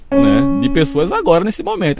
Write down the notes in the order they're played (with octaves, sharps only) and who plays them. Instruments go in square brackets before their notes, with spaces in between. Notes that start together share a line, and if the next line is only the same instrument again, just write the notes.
[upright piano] C#4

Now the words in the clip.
né, de pessoas agora nesse momento.